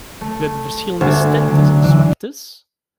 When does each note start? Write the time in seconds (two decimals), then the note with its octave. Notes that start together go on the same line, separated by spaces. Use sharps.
0.21 A3
1.01 D2 E5 G#5
1.47 D3 F#3
1.84 D3 E3